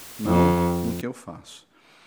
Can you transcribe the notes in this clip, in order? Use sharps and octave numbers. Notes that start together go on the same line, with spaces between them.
F2